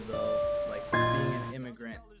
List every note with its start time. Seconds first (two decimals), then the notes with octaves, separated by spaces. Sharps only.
0.13 D5
0.92 A#2 F4 D#5 C6 G#6 A6